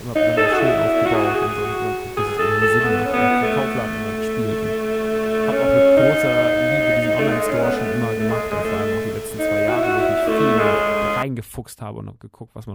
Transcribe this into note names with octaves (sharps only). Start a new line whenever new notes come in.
D#4
A4
G#4
F#4
E4
F#4
G#4
F#4
G#4
F#4
G#4
A4
A4
A3
B3
C#4
B3
A3
C#4
D#4
A3
G#3
C#4
B3
A3
A3
G#3
G#3
A3
D#4
F#4
E4
F#4
E4
A3
G#3